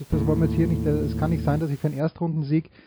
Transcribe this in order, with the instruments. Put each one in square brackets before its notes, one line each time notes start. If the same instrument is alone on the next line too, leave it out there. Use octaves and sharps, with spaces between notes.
[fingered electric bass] D#2 A2